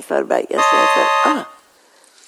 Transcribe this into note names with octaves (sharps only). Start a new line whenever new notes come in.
C#5 D#5 A5 C6 D#6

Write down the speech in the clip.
thought about yesterday, I thought, ah,